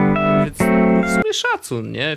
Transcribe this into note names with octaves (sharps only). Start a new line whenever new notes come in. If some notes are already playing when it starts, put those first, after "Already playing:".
Already playing: D3 G3 B3
E5
F#3 A3 C4
F5